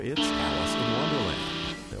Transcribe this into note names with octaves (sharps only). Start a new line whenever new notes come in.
E3 G3 A3 D4